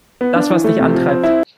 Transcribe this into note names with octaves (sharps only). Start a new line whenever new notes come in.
B3
D4
E3
A3
C3
F3
C4
E4